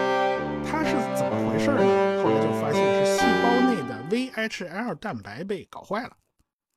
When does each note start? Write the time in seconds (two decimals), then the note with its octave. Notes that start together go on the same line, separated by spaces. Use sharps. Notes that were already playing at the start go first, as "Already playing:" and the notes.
Already playing: C3 G3 G4
0.36 D2
0.83 C3 G3
1.30 A2
1.77 G3
2.24 A2
2.72 G3
3.19 F#2 G4